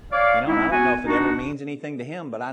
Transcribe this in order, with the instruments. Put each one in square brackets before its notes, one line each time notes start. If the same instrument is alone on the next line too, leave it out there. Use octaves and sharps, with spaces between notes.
[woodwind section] C#5 D5 F5
G#3 C4 D#4 E4
B3 F#4 G#5
D4 D#4 F#4